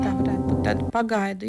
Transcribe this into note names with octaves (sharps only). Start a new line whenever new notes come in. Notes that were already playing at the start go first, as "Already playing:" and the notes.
Already playing: F#1 E2 C3 C4
F#1 E2 C3
F#1 E2 C3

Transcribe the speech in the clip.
tā varētu būt tāda pagaidu